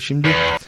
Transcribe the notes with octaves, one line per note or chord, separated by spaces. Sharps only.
E2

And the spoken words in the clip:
Şimdi